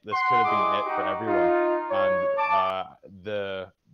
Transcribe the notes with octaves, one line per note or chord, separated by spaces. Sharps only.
F#5 C6
G3 E4 G#4 D#5 C6 D6
D#4 F#4 G4
D#4 F4
C#5
A5 D6